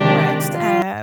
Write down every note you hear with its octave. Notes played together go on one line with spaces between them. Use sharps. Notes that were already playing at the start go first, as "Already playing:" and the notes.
Already playing: C3 D#3 G#3 D4 G4
F3 F4